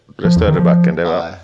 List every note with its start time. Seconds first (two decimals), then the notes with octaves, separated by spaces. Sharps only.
0.25 F3
0.36 E2
0.48 D#3
0.59 F3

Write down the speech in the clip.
större backen, det var nej.